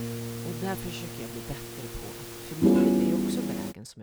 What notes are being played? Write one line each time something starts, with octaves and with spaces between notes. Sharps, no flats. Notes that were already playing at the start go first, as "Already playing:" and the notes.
Already playing: A#2
E2 E3 G3 C#4 F4